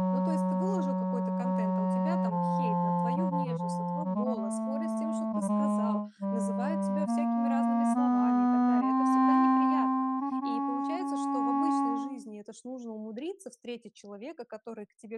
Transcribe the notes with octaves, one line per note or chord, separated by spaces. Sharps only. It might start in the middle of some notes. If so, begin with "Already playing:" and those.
Already playing: F#3
F#3
F3
F#3
F3
E3
F3
F#3
G#3
A3
A3
G#3
G3
G#3
G3
A#3
B3
C4
C#4
C4
C#4
C#4